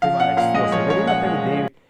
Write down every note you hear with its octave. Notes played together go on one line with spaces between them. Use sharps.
F3 F5
C#4 F#5
A#2 F5
G#3 D#5
F3 C#5
C#4 C#5
A#2 F#5
G#3
F3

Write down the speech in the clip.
primārais stils? Ja gadījumā tev ir divi,